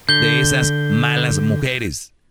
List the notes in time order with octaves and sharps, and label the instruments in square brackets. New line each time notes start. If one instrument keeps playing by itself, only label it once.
[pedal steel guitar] D3 [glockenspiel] G6 G7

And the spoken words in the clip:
de esas malas mujeres.